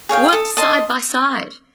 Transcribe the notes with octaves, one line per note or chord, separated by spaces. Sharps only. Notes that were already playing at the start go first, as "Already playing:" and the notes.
G#4 C#5 F5 G5
A4 D#6
D#5 A5 C6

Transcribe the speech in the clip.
worked side by side.